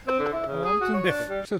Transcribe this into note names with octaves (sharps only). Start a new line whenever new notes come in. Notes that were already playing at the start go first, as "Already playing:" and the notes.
C4
D3
E4
C#3
G#4
F#4
C#5
D4
G3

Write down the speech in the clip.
어, 아무튼 네. 글쎄요.